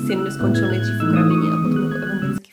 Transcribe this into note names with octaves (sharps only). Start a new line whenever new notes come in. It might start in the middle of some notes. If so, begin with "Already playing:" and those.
Already playing: C#3 G#3 B3 E4 E6
F#6
A2 G#3 B3 E4 F#6
G#6
G#6
F#6
E3 A3 D#4 E6
D#6
C#6
D#6
D#3 G#3 B3
F#6
G#6
F#6
C#3 F#3 E6